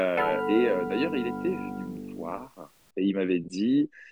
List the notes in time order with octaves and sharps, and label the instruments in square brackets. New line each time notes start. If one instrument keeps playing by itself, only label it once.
[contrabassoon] G1 [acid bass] A4 [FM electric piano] F#5 B5 F6